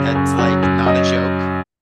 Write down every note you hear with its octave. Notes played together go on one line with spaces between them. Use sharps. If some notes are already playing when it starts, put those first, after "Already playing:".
Already playing: F#2 C#3 F#3
F#2
F#3
F#2
F#3 D#5